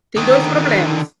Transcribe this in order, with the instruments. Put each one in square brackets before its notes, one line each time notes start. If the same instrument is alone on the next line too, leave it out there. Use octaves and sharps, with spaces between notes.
[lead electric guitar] D3 D#3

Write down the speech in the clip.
Tem dois problemas.